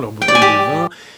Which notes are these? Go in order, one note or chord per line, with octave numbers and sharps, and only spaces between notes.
G5
D5
G#5
G4